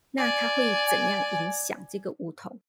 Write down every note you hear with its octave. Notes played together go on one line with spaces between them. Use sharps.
D5 G#5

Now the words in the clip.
那它会怎样影响这个梧桐？